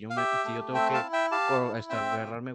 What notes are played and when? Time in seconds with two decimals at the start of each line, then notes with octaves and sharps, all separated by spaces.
0.10 F5
0.16 G4 E5 G5
0.45 A3
0.74 C4 E5 G5
0.93 F5 A5
1.03 E4
1.13 E5 G5
1.31 G4 F5 A5
1.60 E4
1.89 C4 E5 G5
2.18 F4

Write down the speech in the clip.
yo me, si yo tengo que co- este, agarrarme